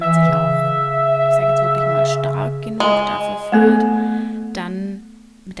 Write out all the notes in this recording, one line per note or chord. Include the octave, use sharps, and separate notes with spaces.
E3 E5
C#3
G#3
A3 B3 A4